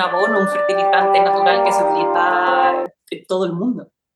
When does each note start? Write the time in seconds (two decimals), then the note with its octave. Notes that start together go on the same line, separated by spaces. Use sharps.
0.04 D5
0.19 D5
0.36 D4
0.52 D4
0.68 G4
0.85 D5
1.01 G3
1.17 G3
1.33 G3
1.49 A#3
1.65 G3
1.82 D#4
1.98 F4
2.14 A3
2.30 A3
2.47 C4
2.62 C4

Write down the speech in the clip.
abono, un fertilizante natural que se utiliza en todo el mundo.